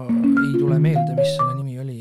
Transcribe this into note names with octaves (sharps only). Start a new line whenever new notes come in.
A#3
C#4
F6
F4
D#3
F5
C#5
D6